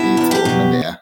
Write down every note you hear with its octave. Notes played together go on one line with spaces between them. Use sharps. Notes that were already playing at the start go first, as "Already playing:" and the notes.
Already playing: B2 E4
E2
G4
B2